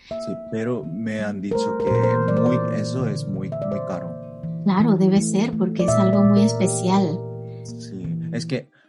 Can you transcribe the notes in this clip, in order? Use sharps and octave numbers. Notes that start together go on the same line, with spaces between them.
A#3 E5
A#3
A#3
G3
A#4
A3 C5
A#4
C5
A#2 A#4
C5
E3 D5
C5
D5
A#3
D3
D3
E5
D5
E3 C5
A#3
E3
E3
A3
A3
D5
A#2 E5
D5
A#2
A#4
E3 G4
E3 A#4
E3
A#3
E3